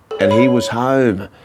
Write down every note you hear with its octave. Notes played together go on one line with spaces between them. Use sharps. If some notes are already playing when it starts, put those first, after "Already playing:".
A4
C#5
B5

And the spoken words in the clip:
and he was home.